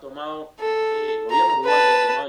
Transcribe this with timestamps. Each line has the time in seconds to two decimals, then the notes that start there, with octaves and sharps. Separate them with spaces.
0.60 A4
1.30 A#5
1.65 B4 A5